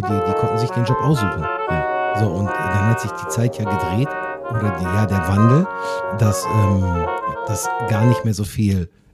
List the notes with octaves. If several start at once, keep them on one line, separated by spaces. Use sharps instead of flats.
F#4
D#2 F4 A4
D#3
D#2
F#3
D#2 A4 C5
D#3
F4 A4
D#2
F4 A4
F#3
A4
D#2 D#4 F#4
C#3
D#2
F3
D#2 D#4 F#4
C#3
D#2
F3
D#2
C#3
D#2 F#4 A#4
F#3
D#2 D#4 F#4
C#3
D#2 F4
D#4
F#3 C#4 F4
F#2 D#4 F#4
C#3
D#4 F#4
F#2
C5 D#5
F#3
F#2 A#4 C#5
C#3
F#2
F#3 D#5
C#5
A2 A4 C5
F3
F3 A#4
A4
A2 F#4 A#4
A2 C5
A#4
F3
A4
F3 F#4 A#4
A2
C#5
A2 A4 C5